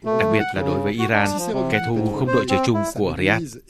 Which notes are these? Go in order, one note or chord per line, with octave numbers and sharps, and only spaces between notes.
A3
F#5
C#3
F#4
D4
F3
C3
F#5
G#2
C5
C4
E4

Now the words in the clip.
đặc biệt là đối với Iran, kẻ thù không đội trời chung của Riyadh.